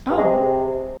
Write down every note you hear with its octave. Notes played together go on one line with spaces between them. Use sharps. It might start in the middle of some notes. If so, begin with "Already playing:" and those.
G2
G#3
C3